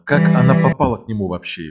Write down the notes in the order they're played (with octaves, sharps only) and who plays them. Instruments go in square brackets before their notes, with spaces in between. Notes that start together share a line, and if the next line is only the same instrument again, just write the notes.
[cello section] E3 G3